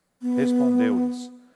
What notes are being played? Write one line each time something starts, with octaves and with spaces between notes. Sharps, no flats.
B3